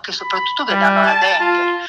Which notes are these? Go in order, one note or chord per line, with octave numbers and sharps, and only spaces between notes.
B5
G3
A5
F4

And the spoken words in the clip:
che soprattutto che danno la dengue,